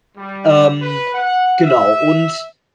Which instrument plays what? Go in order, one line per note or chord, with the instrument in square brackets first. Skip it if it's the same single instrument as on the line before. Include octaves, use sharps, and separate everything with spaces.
[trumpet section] G3
B4
F#5
E5